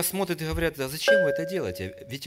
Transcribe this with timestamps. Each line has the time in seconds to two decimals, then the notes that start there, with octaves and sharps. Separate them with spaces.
1.08 C#5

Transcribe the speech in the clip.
смотрят и говорят, да зачем вы это делаете? Ведь